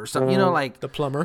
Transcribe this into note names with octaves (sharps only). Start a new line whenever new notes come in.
C3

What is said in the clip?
or something. You know, like The plumber.